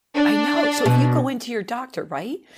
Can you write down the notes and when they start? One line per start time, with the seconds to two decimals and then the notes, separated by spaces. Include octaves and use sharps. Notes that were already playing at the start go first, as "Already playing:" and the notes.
0.15 D4
0.86 B2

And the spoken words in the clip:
I know. So if you go into your doctor, right,